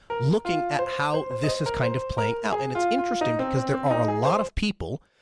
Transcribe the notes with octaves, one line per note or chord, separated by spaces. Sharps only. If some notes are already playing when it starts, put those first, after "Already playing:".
A#4
F4
C5
C5
C5
D#5
C5
A#4
C5
A#4
G#4
F4
F4
D#4
C4
C4
C4
D#4
G#4
C5